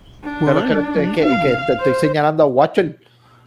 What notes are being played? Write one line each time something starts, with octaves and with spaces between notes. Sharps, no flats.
D4
F5
C5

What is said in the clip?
Pero es que, es que- que te estoy señalando a Watcher.